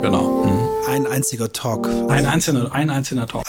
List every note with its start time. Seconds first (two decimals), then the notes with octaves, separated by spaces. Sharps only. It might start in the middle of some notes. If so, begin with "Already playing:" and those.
Already playing: A#2 G3 C4
0.35 A4
1.69 A#2 G3 A#3